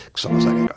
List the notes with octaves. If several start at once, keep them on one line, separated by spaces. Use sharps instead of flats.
E3 A#3 F4